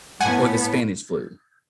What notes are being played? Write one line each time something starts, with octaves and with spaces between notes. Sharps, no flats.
A2 B3 F#5 G#5